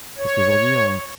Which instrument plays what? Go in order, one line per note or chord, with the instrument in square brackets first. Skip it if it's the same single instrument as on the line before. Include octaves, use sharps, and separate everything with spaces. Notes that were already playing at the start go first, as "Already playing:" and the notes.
[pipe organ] C#5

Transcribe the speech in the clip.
Parce qu'aujourd'hui, on,